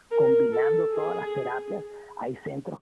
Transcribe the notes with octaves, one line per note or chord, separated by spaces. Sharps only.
A#4
A4
G#4